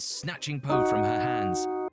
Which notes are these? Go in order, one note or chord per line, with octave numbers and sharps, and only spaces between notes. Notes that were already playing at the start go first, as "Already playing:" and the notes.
D#4 F#4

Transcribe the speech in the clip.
snatching Poe from her hands.